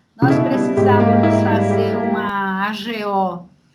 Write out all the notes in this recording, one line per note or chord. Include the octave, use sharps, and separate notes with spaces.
C#3
B2 E4
G3
G#2 G4
A#3
E4
G3
G4
A#3